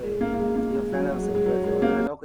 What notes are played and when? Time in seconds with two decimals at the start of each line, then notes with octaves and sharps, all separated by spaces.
0.03 G#3
0.21 A#3
0.33 A#3
0.39 G#3
0.56 A#3
0.75 G#3
0.92 F#3
1.10 F#3
1.23 G#3
1.35 G#3
1.46 F#3
1.64 G#3
1.82 A#3